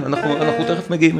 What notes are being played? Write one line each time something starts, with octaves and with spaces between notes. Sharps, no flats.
F4
A3
A#3
F4
A#3